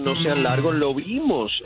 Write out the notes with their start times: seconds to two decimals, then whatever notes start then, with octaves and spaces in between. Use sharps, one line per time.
0.06 F3
0.16 E3
0.26 D3
0.35 E3
0.49 C3